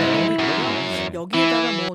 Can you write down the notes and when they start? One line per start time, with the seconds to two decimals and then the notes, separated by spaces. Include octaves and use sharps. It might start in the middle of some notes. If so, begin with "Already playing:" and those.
Already playing: G#2 E4
0.39 F#2
1.34 E3 E4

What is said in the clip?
관련이 있고요. 그렇네요. 네. 여기에다가 뭐